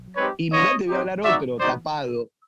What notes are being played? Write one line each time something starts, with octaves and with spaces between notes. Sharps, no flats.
G#3 C4 D#4 G4 B4 C#5
B3 D4 F4 C#5 D#5
C4 D#4 G4
G#3 B3 D#4 F#4 D5 E5
G#3 B3 D#4 F#4 C5 D5